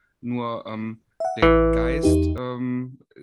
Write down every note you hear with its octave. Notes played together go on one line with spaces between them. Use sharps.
E5 F#5
A1 E3
E2 D#4 G4